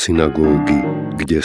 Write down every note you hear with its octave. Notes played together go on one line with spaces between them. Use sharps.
F4 F#4 G#4
C2 D#3 D4
C4 G#4 F5
A2 D#3 F3 F#3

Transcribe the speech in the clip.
synagógy, kde